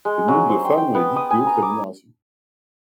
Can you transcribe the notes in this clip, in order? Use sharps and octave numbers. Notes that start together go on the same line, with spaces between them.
G#3
F#3
C5
G5
G5
B3
D#6
G#5
A#5
D6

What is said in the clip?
c'est le nombre de femmes dans les 10 plus hautes rémunérations.